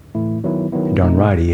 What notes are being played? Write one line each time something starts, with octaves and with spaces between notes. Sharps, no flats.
A2 E3 A3 E4
D#3 F#3 B3 E4
D#3 F#3 B3 E4
B2 A3 D#4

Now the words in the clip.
You're darn right he